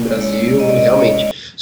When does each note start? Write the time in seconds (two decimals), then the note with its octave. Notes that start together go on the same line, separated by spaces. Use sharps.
0.08 G#3 C#4 E4 D5
0.21 C#5
0.34 C#5
0.46 D5
0.60 D#5
0.69 D5
0.78 D#5
1.00 C#5
1.11 D5